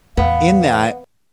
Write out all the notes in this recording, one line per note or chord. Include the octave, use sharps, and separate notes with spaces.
E2 A2 B3 F5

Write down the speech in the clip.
in that,